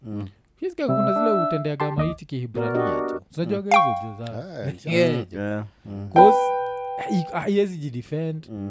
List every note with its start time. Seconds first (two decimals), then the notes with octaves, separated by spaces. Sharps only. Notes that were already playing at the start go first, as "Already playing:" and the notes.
0.89 C3 G3 E5
1.16 D4
1.80 G4 A5 C6
1.98 D#2 D#5 D6
2.54 B3 F#4 A#4 D5
2.75 D4 F#4 G4 D5 D#5
3.71 F5 G5 C#6
6.16 B4 G5